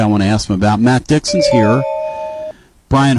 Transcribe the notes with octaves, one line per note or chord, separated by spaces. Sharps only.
D5
C#5
A5
D#5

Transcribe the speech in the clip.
I want to ask him about. Matt Dixon's here. Brian